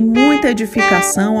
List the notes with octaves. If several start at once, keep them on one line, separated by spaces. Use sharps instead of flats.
G#4
G4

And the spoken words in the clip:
muita edificação